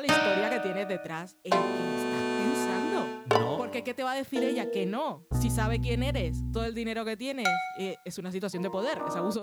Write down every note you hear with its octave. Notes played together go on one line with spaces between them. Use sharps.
D#4 D5 D#5 F#5
B2 G3 A3 E4 F4
G2 A4 D5 B5
A#3 B3 E4 A#4 A5
B1 B2
F#5 F6 C#7
F4 A#4
C4 D4 D#4